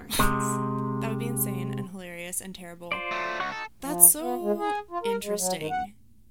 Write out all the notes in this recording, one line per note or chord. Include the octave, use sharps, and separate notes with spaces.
C3 G#3
F4 C5 D5
F#3 A3
C#2 F#5 C#6 F#6
D#4 F#4 A4
F3
B3
G#3
G#4
F4
A#4
G#3
F#3
D#3
F#5